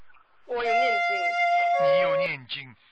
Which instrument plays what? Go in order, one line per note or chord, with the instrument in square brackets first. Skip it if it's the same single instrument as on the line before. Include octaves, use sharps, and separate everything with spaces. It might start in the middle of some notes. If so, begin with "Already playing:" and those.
[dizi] F5
[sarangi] C#5